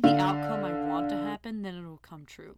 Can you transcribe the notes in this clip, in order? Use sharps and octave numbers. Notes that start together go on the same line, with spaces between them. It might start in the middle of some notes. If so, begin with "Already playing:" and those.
D3 F5